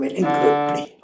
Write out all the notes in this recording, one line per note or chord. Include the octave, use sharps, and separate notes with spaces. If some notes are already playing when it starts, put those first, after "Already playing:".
D3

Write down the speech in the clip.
welchem Grüppli.